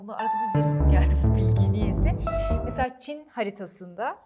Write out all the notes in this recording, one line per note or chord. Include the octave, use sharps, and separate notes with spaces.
A5
D3
C#2
A2
G2
A1
G1
E5
D#2